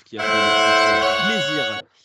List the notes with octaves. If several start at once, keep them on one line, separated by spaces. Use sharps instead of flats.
A2 E4 C5 E5 F#5
C#5 F#5